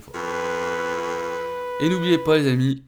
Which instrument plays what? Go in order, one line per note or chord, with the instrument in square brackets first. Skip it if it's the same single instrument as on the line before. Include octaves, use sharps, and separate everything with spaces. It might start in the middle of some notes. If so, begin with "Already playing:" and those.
[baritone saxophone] F2 [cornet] B4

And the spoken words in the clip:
fois. Et n'oubliez pas les amis